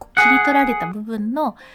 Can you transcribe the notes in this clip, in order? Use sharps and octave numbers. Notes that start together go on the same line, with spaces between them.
G#4 F#5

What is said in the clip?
切り取られた部分の